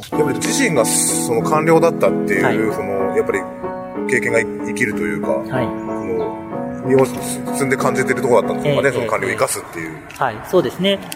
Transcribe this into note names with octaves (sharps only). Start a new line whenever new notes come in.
E3 B3 D4 F#4 A4
E3 B3 D4 F#4 A4
E3 B3 D4 F#4 A4
E3 B3 D4 F#4 A4
C#3 E3 G#3 B3
C#3 E3 G#3 B3
C#3 E3 G#3 B3
C#3 E3 G#3 B3
B2 F#3 C#4 F#4
B2 F#3 C#4 F#4
B2 F#3 C#4 F#4
B2 F#3 C#4 F#4
G#3 D4 A4
G#3 D4 A4
G#3 D4 A4
G#3 D4 A4
F#3 A3 E4 A4
F#3 A3 E4 A4
F#3 A3 E4 A4
F#3 A3 E4 A4
C#3 F#3 B3
C#3 F#3 B3
C#3 F#3 B3
C#3 F#3 B3
C#3 G#3 B3 F#4
C#3 G#3 B3 F#4
C#3 G#3 B3 F#4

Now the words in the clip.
やっぱり自身がその官僚だったっていう、はい、その、やっぱり経験が生きるというか、はい、その、身を積んで感じているところだったんですかね、えー、その官僚を生かすっていう、えー、はい、そうですね。